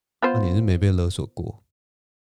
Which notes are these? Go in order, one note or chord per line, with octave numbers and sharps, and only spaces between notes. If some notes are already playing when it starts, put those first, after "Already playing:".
B3 F4 C5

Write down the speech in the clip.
：“啊，你是没被勒索过。”